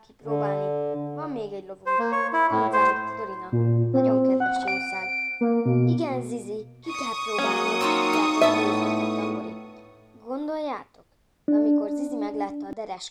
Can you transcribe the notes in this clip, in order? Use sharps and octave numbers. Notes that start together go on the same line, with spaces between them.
D3
C5
A#3
C#5
E4
A2
C5
A#2
C4
F#5
D7
A#3
B2
C#6 D#6
F#3 A#3 C#4
C4 D#4 F4
D#4
A2 B3 A4 E5
D4